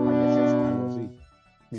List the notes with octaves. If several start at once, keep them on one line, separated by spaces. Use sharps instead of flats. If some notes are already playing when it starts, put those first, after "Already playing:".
Already playing: B2 D4